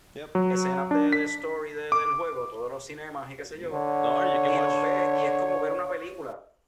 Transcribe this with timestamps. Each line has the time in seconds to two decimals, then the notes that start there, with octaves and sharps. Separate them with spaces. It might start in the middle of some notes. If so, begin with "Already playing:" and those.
0.35 F#3
0.91 D4
1.13 B6
1.92 D6
3.73 D3 C#5